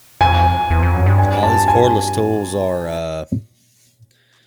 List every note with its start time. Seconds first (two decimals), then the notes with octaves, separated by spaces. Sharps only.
0.21 F2 G#5
0.70 E2
0.83 F2
0.94 F#2
1.06 G2
1.18 G#5
1.43 A5
1.68 G#5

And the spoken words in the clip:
all these cordless tools are. uh